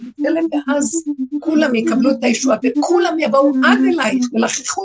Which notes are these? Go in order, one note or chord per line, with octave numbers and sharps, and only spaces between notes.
D4
E4
E4
D4
C4
D4
E4
D4
C4
D4
E4
E4
C4
D4
B3
C4
C4
D4
F4
D4
C4
B3
C4
C4
B3